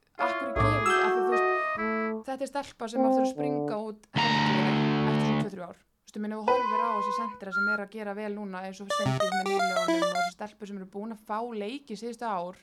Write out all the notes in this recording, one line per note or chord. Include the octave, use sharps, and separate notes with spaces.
E4 F4 C#5 F5
B1 A2 A3 G#4 D6
F#4 E6 G6
D#5
A3 E4
C4
D3
D2 A#5
B4 C5
C6
F6
D5
C3
D#5
F#5
G4
F5
E5
E4
D5
F5